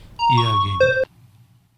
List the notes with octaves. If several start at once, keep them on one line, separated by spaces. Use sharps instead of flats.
A#5
C#6
C5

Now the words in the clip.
이야기입니다.